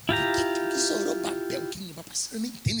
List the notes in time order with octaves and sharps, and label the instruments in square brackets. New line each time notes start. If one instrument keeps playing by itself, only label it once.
[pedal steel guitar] E4 F4 G4 A#5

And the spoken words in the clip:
que, que, que Zorobabel? Que, eu nem entendo